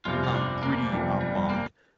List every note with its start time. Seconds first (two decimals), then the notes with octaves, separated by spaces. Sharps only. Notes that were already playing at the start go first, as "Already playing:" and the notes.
0.05 G1 F2 C3 F4
0.24 F4
0.34 D4
0.63 A#3
0.81 F3
0.92 G1 F2 C3 G3
1.21 G3
1.49 A#3